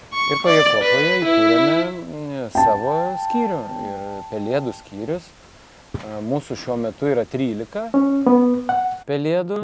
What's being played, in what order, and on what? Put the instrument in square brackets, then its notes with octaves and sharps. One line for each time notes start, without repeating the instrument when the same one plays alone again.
[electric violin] C#6
D5
B4
E4
[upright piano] G5 A5
[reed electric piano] C#4
B3
F#5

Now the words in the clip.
ir toje kuopoje įkūrėme mm, savo skyrių. Ir pelėdų skyrius. E, Mūsų šiuo metu yra 13 pelėdų.